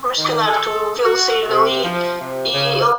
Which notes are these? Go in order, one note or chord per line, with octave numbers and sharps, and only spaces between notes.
D#3
A4
F#4
C3
F3
C3
C#3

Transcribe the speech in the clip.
mas se calhar tu vê-lo sair dali e ele